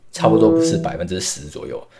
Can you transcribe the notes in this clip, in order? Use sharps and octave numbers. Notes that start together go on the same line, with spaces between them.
E3